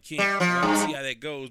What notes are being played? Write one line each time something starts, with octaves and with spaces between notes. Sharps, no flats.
G3
F3
G2